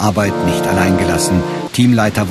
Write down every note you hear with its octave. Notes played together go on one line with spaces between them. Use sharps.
D3 F3 A#3 D#4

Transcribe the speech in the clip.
Arbeit nicht allein gelassen. Teamleiter